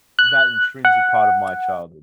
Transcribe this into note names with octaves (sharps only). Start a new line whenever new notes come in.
F#6
F#5